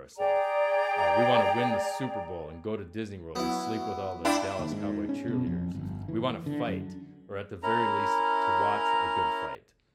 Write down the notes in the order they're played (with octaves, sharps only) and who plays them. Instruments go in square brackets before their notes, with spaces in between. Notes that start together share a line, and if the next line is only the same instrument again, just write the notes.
[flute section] G#4 D5 G5 A#5
[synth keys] F#3 [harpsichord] B3 E4
[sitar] D4 E4 [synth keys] G5 A5 C6
[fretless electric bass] D#2
G#2
C#4
B2
F2
G1
E3
D3
F#2
[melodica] C#4 E4 A#4 A#5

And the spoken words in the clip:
ourselves. Uh, we want to win the Super Bowl and go to Disney World and sleep with all the Dallas Cowboy cheerleaders. We want to fight, or at the very least, to watch a good fight.